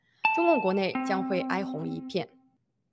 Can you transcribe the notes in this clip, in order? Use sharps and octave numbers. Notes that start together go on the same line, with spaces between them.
A5
C4